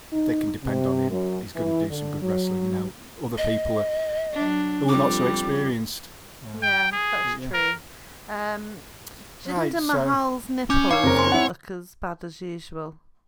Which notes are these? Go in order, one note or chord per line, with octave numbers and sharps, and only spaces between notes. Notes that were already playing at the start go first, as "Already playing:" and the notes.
D#4
C3
F#2
E3
D3
F#3
D#5
F#3 D4
F2 G3 D6
G5
G#4
A#4
C#4 D6 G6
D#4 C#5 F5 D6
F#1 C4 A#4
G#5 C6
E4 F#5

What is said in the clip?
they can depend on him. He's going to do some good wrestling and help other people who are not so experienced. Um, yeah, that's yeah. true. Um, Jinder Right, so- Mahal's nipples didn't look as bad as usual.